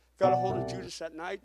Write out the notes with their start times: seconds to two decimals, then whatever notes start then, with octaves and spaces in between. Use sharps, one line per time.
0.23 B2 D5 F#5
0.49 C2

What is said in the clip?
got a hold of Judas that night.